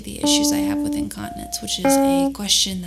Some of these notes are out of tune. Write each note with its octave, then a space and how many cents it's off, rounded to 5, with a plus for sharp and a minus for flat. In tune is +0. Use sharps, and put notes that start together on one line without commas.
D4 -5
F5 +0
C#4 -20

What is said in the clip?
the issues I have with incontinence, which is a question